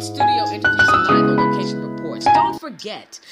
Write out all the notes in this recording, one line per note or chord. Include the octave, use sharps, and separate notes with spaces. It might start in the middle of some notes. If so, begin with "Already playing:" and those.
Already playing: G#2 E4
G#5
F#6
F#6
D#6
E6
C#3 G#3 B3 E4 D#6
B5
G#5
A#5